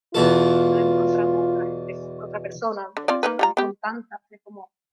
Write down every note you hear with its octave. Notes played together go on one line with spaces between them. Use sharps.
E2 B2 F4 A4
D3
C4 F4 D5
A#3 D#4 B4
G3 F4 A#5
B3 G4